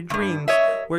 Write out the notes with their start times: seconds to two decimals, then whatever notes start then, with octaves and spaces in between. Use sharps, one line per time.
0.10 E2 G2
0.48 C#5 D#5 E5